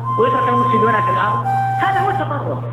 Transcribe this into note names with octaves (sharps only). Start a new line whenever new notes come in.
C6
G5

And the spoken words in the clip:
ويترك المفسدون في الأرض. هذا هو التطرف.